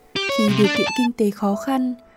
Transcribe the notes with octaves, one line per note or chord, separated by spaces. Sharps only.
G4
C#5
C3
D4
D5
A5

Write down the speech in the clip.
Khi điều kiện kinh tế khó khăn,